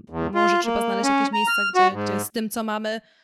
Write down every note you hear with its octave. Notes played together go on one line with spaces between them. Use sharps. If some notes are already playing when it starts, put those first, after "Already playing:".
E2
F4
A#3
C#4
A#5
F6
F#4
G#2